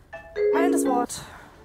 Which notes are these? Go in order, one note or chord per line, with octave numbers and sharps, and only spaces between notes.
E5 G#5 A6
G#4 B4 C5
C#4 F4 A#4 E5
G#3 G4 B4 G5